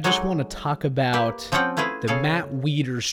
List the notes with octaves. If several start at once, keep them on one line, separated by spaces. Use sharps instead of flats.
F#3 G#3 D#4 A4 D5 F#5
A#3 G4 B4
F3 C4 C#4 F4 F#5 G5
A3 E4 F4 G#4 B4
C#3 G#4 A4 F5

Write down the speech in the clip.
just want to talk about the Matt Wieters